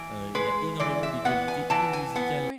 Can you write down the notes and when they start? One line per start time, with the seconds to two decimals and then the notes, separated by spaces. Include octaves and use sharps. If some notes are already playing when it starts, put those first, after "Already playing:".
Already playing: E3
0.35 G#3 B4
0.80 E3 D5
1.03 E5
1.25 B3 F#5
1.48 G#5
1.70 E3 A5
1.93 G#5
2.16 B3 F#5